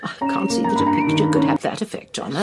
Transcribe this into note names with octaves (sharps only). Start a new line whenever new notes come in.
C#4 A#5
A#3
A#5
G2 B5
A#5
D#3
C#4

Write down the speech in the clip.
I can't see that a picture could have that effect on her.